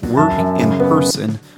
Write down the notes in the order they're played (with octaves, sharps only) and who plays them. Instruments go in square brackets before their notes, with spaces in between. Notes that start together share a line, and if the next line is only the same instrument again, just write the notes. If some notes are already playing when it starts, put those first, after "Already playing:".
[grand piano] F#2 E5 A5
F#2
C#3
B3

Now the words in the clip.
work and person